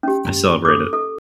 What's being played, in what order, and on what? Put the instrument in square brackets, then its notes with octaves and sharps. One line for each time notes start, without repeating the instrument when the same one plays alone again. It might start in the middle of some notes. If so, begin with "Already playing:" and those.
[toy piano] C#4 G4
[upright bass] F#2 A#3
[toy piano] A4 D6
A4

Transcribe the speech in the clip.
I celebrate it.